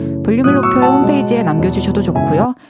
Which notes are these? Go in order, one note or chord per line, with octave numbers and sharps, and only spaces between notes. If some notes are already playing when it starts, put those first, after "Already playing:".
Already playing: F#2 C#3 E3 A3 C#4
A2 F#3 B3 D#6 F#6
C#6 E6
F#5 A5
B2 G#3 B3
E2 B2 F#3 B3
F#2 C#3 E3 G#3 E5 G#5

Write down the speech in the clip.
볼륨을 높여요 홈페이지에 남겨주셔도 좋고요.